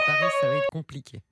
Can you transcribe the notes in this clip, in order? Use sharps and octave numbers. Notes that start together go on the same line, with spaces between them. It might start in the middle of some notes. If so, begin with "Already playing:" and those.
Already playing: D#5
C#5